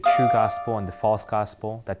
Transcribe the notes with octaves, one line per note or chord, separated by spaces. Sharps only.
D5 F5 D#6